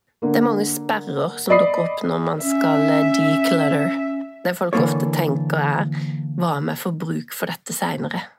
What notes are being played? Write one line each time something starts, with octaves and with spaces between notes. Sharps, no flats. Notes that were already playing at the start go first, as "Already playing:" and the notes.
D3 A#3
D5 D#5 B5 D#6 C7
C#4 E5
D3 E3 F3 A#3 A4 C#5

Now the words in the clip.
Det er mange sperrer som dukker opp når man skal declutter. Det folk ofte tenker er hva om jeg får bruk for dette seinere?